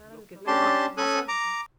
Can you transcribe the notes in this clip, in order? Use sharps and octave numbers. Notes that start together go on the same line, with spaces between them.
C#4 D4 G4 A5 C6
C#4 A4 G#5 D#6 F#6
A#5 D6